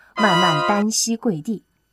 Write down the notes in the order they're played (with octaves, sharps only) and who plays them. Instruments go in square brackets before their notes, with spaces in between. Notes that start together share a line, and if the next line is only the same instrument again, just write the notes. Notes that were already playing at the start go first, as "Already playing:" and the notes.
[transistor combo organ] F4 C5 D#5 [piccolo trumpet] B5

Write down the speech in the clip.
慢慢单膝跪地，